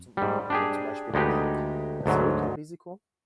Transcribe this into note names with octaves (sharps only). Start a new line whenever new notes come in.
G#2 G3
D4 G4 G#4
D2 G#3 D#4 G4 B4
D2 G#2 F#3